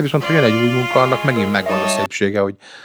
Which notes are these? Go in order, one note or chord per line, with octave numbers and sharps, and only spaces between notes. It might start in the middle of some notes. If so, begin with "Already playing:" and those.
F4 D5
G#3 F5 C#6
A#4
G3 D#4 G#4 C#5 E5 A5